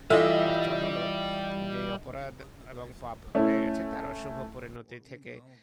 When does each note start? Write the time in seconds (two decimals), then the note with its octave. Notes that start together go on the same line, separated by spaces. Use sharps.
0.10 E3 G3 F4 G4 A4 D#5 E5 G#5
3.35 A3 C#4 E4